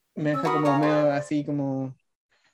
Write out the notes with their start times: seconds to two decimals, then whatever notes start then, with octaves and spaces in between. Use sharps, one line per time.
0.33 C#4 E6
0.45 F#4 A#4 A#5 B5 C#6 D#6
0.65 C#5 D#5 F5 G#5 A#5
0.83 G#4 C5 D5
1.10 D5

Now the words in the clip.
me deja como medio así como.